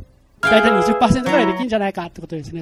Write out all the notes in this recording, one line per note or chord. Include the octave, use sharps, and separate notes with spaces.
E4 G#4 F5 G5 F6
B4 E6
F#3 E4 A#5